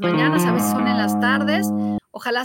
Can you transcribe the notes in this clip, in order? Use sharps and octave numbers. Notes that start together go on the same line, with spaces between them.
F3
D#3
F3
A#2
G#2
G#2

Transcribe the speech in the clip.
mañanas, a veces son en las tardes. Ojalá